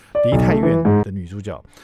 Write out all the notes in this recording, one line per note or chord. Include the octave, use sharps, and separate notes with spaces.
D5
B1
A3
E3
G#2